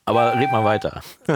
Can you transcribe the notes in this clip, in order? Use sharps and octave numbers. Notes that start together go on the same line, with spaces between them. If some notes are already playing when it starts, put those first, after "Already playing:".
G5